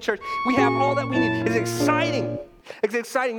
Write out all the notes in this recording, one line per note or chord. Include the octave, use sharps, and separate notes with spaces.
C#6
A#2 C#4 F#4 G#4
F#2 E4 A5
F4
D4 G#4 C#5 D5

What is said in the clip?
church. We have all that we need. It's exciting. It's exciting.